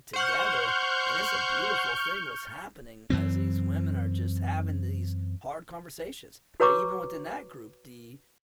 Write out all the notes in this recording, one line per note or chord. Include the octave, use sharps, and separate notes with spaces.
C5 F#5 C#6 F6 G6
F#2 E3 C4
F#4 B4 C#5 A#5 C#6 D6